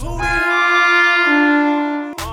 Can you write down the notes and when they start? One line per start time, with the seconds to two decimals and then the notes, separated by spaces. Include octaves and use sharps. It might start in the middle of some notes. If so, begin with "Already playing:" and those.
0.20 F4 G#5
0.51 D6
1.26 D4